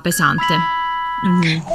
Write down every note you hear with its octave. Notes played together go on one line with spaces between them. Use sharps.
G#6
B5 E6 B6 F#7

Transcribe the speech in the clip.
pesante. Mm-hmm.